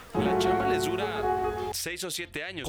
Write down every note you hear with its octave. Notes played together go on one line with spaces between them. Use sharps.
G#2 F#3 A3 G#4
F#4
F4
F#4
F#4
G#4
G#4
F#4
F#4
G#4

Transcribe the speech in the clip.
la chamba les dura seis o siete años.